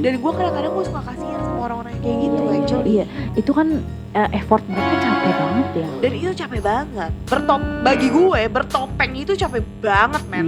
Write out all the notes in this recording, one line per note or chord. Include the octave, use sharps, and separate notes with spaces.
G3 A#3 D#4 F#4 C5 D5
C4 C#4 D#4 F4
A#3 C#4
C#4 E4 F4 F#5
D4
D2 D#3